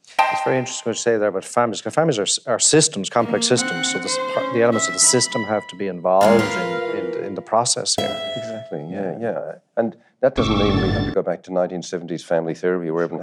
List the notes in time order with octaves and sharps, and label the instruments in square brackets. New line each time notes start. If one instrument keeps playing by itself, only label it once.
[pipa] D#5 G5 A5 C6
[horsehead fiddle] A#3
C4 F#5
C5
C#4
E5
B5
[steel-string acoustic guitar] D#2 A2 G#3 [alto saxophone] F5
[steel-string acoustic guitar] F4 A#4 B4
[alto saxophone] E3
[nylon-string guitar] E5
[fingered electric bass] F#1 A2 C#4 [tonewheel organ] C#6 D6 E6
[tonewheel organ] G2 D3 A6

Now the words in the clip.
It's very interesting what you say there about families. Because families are, are systems, complex systems. So this, the elements of the system have to be involved in, in, in the process here. Exactly. Yeah, yeah. And that doesn't mean we have to go back to 1970s family therapy where everyone